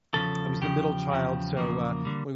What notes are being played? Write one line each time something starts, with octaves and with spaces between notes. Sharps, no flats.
E2 C#3 F3 A4
E2 C#3 F3 G4
E2 C#3 F3
E2 C#3 F3 A#3
D3 G3